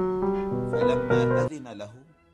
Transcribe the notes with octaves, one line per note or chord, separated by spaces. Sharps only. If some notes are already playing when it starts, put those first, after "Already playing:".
Already playing: F#3
G3
B2
A#4
B3 B4
B2 A#4
C5